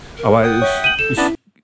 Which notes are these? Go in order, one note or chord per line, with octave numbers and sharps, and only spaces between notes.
A#4
F#5 G5 D#6
C#5 E5
G6 D#7 F#7
A4 E7
B3 C#4 D4 E4 A5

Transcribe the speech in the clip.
Aber ich, ich,